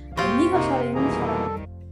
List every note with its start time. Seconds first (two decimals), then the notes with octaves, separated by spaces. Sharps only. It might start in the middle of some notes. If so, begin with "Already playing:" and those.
0.17 A#2 C4 F4 G4 C#6
0.52 C3 A#3 D#4
0.94 B2 D#3 E3 G3 A#3 G#4 A#5
1.26 A4